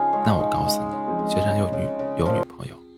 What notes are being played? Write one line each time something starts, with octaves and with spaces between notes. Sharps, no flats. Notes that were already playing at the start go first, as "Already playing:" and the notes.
Already playing: C#3 F3 D#4 F4 G#4 F5 G#5
G#3 C#4 C#5
G#3 D#4
G#3
C#3
G#3
C#3
C#3
C#3
A#2 F3 F4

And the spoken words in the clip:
那我告诉你，学长有女有女朋友，